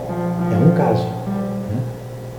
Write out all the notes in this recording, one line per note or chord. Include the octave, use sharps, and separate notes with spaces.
F3
F3
G3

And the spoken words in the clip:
é um caso. Né?